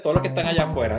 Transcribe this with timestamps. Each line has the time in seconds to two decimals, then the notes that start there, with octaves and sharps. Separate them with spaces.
0.15 C3
0.43 E3 F#3 G3
0.58 D#3 E3 C4
0.73 E2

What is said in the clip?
todos los que están allá afuera,